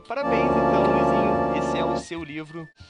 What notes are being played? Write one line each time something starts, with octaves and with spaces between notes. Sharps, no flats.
D2 F3 A#3 C#4 D5 A5